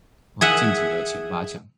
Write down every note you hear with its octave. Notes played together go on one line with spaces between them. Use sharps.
G#4 E5 F#5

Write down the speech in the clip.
啊，晋级了前八强。